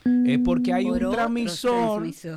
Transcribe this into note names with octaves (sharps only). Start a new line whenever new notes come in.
B3